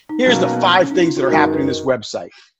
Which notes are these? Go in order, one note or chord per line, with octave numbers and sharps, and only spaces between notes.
D#4
B2 F#3 A#3 C#4
B3
C#4
D#4
F4
F#4
F#2 D#3 G#3 D#4 A#4
B4
B4
A#4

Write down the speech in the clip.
here's the five things that are happening in this website."